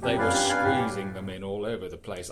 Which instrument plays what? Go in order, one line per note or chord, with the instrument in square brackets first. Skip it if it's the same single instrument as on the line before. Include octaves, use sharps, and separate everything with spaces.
[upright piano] F2 [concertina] G4
[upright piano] F#2
[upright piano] F2 [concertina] B4 D5 F5 G#5
[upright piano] G2 [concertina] G4
[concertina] B4 D5 F5 G#5
[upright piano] A2 [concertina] G4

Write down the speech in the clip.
They were squeezing them in all over the place.